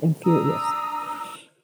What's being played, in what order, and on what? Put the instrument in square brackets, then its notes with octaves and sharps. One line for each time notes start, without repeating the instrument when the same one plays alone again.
[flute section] D4 A#5 D#6 E6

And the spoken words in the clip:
and furious.